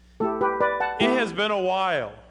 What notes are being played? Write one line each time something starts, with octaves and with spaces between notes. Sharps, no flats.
A3 E4 G4 A4
G4 B4
B4 D5
F#5 A5
A3 E4 G4